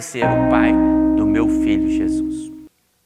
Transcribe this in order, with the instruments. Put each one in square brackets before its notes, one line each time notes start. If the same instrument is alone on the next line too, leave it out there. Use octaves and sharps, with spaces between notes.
[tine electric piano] B1 C4 D#4